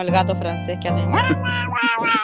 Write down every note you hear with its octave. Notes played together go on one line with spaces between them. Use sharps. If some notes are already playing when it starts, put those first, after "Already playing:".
G2 F3 A#3 F5 A5
E5 G5
G2 F3 A#3 D5 F5
C#5 E5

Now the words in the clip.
el gato francés que hace.